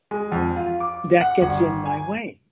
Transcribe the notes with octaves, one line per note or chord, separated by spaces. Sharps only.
G#3
F2
F4
D6
F#5
G1
G#5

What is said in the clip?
that gets in my way.